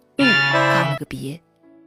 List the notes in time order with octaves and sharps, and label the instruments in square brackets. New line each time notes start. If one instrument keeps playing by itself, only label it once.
[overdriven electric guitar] C#3 [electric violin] F6 A6
[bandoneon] E4 C5 D5 [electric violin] E5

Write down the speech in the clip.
物告了个别。